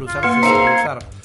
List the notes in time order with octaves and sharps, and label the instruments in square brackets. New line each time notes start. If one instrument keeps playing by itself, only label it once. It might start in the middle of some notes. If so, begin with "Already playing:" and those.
[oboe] F4
[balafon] A#3 B4 [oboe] C6 [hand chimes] C#7
[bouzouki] A#3 C4 [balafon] D#4 G#4 [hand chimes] A#5 C#7
[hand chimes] G#6